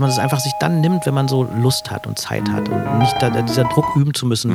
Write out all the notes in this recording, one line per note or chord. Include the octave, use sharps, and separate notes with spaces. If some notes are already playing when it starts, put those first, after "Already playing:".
D#5 G#5
G#2
B4
F4
C#3
G5
G5
A#2
E4
B5
B5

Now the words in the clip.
man das einfach sich dann nimmt nimmt, wenn man so Lust hat und Zeit hat und nicht da, dieser Druck üben zu müssen, mhm.